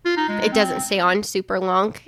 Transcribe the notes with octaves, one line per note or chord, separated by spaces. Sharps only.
F4
D#4
G#3
G#3
C4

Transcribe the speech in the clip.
it doesn't stay on super long.